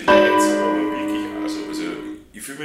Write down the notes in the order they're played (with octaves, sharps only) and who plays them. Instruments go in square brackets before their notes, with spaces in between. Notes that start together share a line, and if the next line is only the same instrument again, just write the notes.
[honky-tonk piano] G#2 F#4 D5 B5 G6 E7